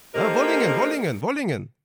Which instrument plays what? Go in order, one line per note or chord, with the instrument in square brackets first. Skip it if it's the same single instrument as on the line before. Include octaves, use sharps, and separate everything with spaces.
[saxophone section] A#3 D#4 A#4 [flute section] G4 A4 C5